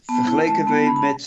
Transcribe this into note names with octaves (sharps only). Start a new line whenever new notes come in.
B3 A5
E4
G#3 A5
B3 E4
G#3 B5
A5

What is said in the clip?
vergeleken wij met